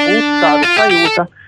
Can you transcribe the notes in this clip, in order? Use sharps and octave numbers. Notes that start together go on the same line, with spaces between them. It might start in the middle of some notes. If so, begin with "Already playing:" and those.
Already playing: D4
F4
G4
G4
A4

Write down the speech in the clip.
būtu tāda sajūta,